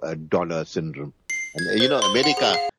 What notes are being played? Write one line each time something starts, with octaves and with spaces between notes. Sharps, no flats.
C7
G#6
C5
C6
F#5
G#4
F5